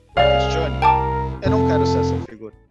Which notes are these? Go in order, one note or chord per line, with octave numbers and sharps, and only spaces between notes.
C2 G#4 C#5 D5 F5
A#4 G5 A5 D6
F2 C3 C4 A4